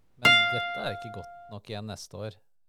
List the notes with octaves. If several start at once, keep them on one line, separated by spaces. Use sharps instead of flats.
F5